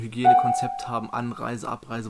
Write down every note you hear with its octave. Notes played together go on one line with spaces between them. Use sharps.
F#5 G5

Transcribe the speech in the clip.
Hygienekonzept haben, Anreise, Abreise